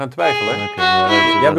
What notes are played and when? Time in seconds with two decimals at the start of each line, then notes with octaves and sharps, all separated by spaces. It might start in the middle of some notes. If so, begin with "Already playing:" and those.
0.20 G#4
0.79 F#4
1.08 E4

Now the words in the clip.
aan het twijfelen. Oké, nou, dat, jij hebt